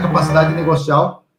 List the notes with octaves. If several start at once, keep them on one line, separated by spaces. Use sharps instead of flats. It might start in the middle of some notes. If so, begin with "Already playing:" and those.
Already playing: D#2
D#3
D#2 D5
D#2